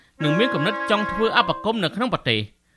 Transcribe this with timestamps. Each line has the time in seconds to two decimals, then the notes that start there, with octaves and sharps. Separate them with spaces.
0.20 C#4 E4 C5 D5 G#6 C#7